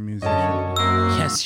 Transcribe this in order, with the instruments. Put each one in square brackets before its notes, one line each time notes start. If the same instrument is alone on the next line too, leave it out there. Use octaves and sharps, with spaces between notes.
[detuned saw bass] F#2 [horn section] D3 C#4 C#5 [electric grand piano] D#5 A5
[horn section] A#3 C4 F#4 [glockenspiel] E6